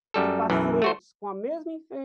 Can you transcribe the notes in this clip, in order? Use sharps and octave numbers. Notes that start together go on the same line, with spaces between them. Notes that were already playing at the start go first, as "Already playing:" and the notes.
F#2 G3 A4
B1 F#2 E3
A3 F#4 C5